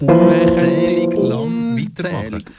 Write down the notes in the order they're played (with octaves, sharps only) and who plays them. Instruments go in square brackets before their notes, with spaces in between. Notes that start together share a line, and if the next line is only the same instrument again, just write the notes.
[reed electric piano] F3 A#3 E4 F4 B4 C5